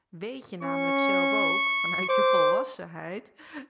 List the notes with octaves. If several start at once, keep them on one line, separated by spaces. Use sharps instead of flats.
C#4 C#6
C5 D6